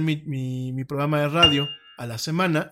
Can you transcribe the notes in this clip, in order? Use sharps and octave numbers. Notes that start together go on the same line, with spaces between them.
F7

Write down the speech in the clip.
mi, mi programa de radio a la semana,